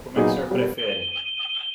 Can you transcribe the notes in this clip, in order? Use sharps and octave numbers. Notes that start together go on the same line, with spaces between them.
A#2 F#3 B3 D#4 G#4
B2 G3 B3